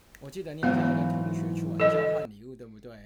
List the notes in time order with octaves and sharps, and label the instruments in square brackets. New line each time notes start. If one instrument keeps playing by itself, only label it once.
[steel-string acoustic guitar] G#2 E3 F#3 [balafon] B3 F5
[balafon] A4 D#5